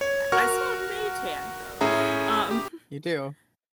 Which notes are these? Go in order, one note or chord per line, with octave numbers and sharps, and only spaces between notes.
C#5
F#4 A#4 F#5 C#6 F6
A2 C#4 G#4 E5 A#5
G4